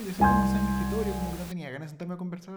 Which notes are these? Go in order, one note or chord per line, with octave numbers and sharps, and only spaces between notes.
C2 G#5 C6 G6